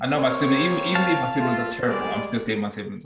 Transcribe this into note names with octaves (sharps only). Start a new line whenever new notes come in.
A#3 C4 C#5
F5 A5
A3 F4
G3 G#3 D5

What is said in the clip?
I know my sibling. Even even if my siblings are terrible, I'm still saving my siblings.